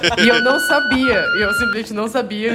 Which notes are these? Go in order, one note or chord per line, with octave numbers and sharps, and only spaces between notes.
F#6
F6
F#6
F6
F#6
F6